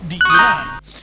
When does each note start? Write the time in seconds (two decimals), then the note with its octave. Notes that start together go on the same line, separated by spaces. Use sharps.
0.21 F#6
0.25 C#6
0.30 D#6
0.34 G6
0.39 A#5